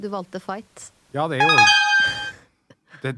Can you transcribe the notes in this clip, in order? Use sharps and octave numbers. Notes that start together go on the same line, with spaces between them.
G#5
D#6
G#5
G6